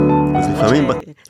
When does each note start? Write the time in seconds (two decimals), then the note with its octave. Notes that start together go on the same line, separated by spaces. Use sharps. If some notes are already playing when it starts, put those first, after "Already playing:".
Already playing: D2 D3 F#3 B3
0.09 A5
0.35 F#5
0.60 E5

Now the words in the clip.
אז לפעמים... ש...